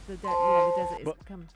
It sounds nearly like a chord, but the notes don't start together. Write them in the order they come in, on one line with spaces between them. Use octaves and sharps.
C6 A5 C5